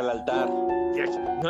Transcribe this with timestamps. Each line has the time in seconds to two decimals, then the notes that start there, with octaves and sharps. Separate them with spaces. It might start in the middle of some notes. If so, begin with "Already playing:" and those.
Already playing: B3 G#5
0.31 F#3 B3 D4 F4
0.69 A5
1.07 G#5
1.16 G5
1.26 F#5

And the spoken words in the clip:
al altar. No